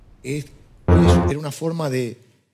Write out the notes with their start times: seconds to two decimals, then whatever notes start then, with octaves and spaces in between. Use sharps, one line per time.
0.88 F2
1.05 F2